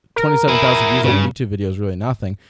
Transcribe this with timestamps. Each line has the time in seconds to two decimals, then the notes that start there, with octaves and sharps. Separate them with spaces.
0.16 A#4
0.48 E4 G#4
1.04 G2 C#3